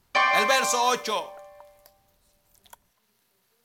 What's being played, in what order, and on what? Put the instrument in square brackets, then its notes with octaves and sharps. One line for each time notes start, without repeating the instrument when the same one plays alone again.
[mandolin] D5 G5 C6 C#6